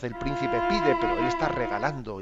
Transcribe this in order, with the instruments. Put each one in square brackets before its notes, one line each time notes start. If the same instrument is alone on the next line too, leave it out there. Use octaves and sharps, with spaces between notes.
[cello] E4 F4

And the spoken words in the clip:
el príncipe pide, pero él está regalando